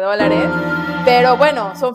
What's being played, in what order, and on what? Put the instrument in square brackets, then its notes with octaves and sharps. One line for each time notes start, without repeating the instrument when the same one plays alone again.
[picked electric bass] E2 [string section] F3 D4 [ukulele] D#4 F4 C5 [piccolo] F6